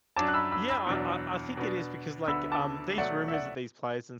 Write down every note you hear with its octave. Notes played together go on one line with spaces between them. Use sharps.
F#2 F#3 D4 A5 D6
F#6
B5 E6
B5 E6
B5 E6
E2 B2 F#3 D4
B2 B3 D4
D2 D3 B3 D4 B5 E6
A5 D6
B2 F#3 A3 D5 F#5
E5
D5 F#5